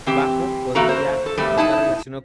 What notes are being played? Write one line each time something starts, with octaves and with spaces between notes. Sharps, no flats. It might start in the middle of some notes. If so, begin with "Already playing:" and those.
E3 C4 G4
E3 A#3 F#4 A4 A#5
C5
A4
E2 G2 G3 A3
D#4 E4 A5